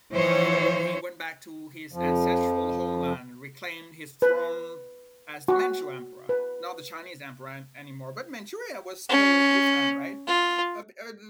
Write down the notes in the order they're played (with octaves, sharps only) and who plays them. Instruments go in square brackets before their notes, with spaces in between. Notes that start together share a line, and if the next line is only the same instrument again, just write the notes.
[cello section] E3 F3 C5 C#5
[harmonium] F2 F3
[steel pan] B4
F#4
B4
[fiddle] C#4
F4